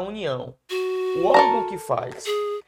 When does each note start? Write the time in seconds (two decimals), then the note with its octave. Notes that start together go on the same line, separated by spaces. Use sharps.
0.70 F#4
1.34 A4 A#4 A#5
2.26 G#4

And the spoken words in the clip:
União, o órgão que faz